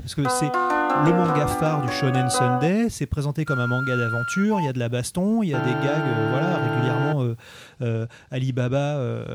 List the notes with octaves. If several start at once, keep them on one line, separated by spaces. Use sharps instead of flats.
B3
F4
D4
C4
A#3
B3
G4
G4
C#5
F#5
B3
F6
A5
D3 E4 A4 G5 F6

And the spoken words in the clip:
Parce que c'est le manga phare du Shonen Sunday, c'est présenté comme un manga d'aventure, il y a de la baston, il y a des gags, euh, voilà, régulièrement, euh, Alibaba,